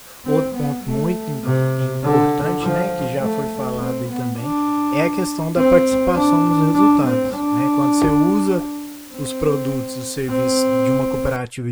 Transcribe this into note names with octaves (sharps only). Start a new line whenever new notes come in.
C4
B3
A3
C3
D3
F3
A3
C4
B3
D4
C4
D4
D4
C4
D4
C4
C4